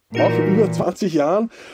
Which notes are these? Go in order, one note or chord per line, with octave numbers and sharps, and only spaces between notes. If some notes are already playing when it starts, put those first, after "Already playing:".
A#2 E3 D#4 F#4 A#4